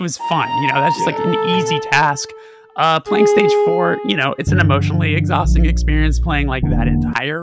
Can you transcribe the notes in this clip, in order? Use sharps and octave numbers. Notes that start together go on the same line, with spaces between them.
A#5
A4
G#4
G2 D3 F3
A#1
E1 D3 E3 A#3